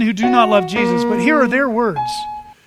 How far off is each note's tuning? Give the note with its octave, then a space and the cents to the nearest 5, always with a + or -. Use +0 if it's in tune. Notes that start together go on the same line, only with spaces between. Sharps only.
F#4 -5
A#3 +30
G#5 +25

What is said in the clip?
who do not love Jesus, but here are their words